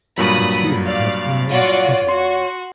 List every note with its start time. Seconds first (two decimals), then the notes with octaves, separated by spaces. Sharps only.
0.18 G2 A#2 F#3 B5 D#6
0.85 D5 F5
1.51 F4 F#4 C#5 D5
2.09 F#4 C6